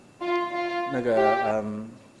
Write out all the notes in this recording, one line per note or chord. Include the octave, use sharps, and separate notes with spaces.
F4
F4
G4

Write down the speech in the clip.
那个嗯